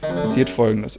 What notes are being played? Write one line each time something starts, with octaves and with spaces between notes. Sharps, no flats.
D#3
F2
D3
A2
F#2